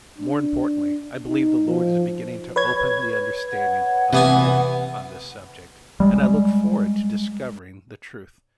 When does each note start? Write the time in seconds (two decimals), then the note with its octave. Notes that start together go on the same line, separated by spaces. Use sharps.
0.18 D4
1.28 D#4
1.67 F3
2.56 B4 C#5 G#6
3.53 F#5
4.13 C3 E3 B3 G#5
6.00 G3 G#3